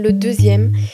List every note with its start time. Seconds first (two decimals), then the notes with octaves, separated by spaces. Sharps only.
0.09 G3
0.39 G#2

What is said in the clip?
Le deuxième,